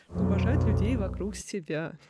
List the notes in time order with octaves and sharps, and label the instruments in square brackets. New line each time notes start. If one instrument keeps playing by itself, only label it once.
[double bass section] B1 F2